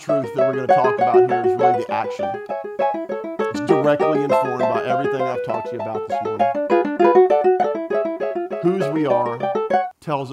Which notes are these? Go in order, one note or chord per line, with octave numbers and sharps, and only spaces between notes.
C#5 E5
A#4
C#5 E5
G#4
C#5 F#5
G#4
C#5 F#5
F#4
A4 C#5 F#5
F#4
A4 C#5 F#5
B4
D5 G5
B4
D5 G5
G#4
C#5 E5 G#5
G#4
C#5 E5 G#5
E4
A4 C#5
E4
A4 C#5
D4
G4 A#4 D#5
D4
G4 A#4 D#5
G#4
C5 E5 A5
G#4
C5 E5 A5
G#4
C5 F5
G#4
C5 F5
B4
E5 A5
B4
E5 A5
A4
C#5 F5 G#5
A4
C#5 F5 G#5
D4
F4 G#4 B4
D4
F4 G#4 B4
F#4
A4 D5 F#5
F#4
F#5
A4 D5
E4
G#4 C#5 E5
E4
G#4 C#5 E5
F4
G#4 C#5 E5
F4
G#4 C#5 E5
A#4
D5 G5
A#4
D5 G5
A4
C#5 F#5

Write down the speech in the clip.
truth that we're going to talk about here is really the action. It's directly informed by everything I've talked to you about this morning. Whose we are tells